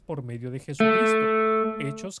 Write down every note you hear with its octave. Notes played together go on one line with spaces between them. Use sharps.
A3